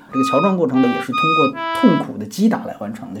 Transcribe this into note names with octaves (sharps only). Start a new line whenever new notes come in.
D#6
G4
D#6
E4